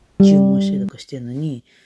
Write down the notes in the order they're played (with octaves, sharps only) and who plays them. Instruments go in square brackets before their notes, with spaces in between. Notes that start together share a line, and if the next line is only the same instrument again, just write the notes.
[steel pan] G3